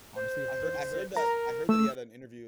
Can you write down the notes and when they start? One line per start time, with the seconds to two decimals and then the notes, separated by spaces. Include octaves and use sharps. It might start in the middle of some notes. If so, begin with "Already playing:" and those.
0.16 C5
1.17 A#4 A#5
1.69 A3 E6